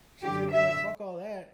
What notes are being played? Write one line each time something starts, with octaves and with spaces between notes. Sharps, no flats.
F#2 D3 G4
E5